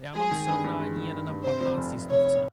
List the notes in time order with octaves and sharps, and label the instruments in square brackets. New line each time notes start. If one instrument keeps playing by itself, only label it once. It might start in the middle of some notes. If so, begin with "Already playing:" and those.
[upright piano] G#3 [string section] G#4
[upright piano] D#3
G2
G2
G#3
D#3
G2
G2
[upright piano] C3 [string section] C5
[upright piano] F2
F1
F1
[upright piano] C3 [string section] C#5